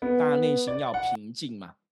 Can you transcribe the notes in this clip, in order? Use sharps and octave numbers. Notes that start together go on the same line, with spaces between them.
B3
D5
F#5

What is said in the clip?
大家内心要平静嘛。